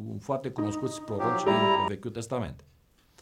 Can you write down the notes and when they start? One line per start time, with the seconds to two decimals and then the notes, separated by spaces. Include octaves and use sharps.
0.58 D#4
1.19 F3 F#3 G4
1.46 G3 E4 A#5